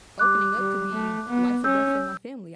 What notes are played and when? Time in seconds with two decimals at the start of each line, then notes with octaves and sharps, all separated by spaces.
0.19 G3 D6 F#6
0.57 G3
0.92 A3
1.28 B3
1.64 C#4 E6 G6